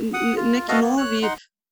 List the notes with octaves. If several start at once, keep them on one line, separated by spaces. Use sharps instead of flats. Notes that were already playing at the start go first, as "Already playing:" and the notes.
F#5 D#6
F4
A3 B3 F#4 A4 D#5 F5
A#3 B3
C#5 F#6
D#4 F#5 C6